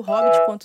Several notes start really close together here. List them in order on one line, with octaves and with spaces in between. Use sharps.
E5 E6 G#5 B4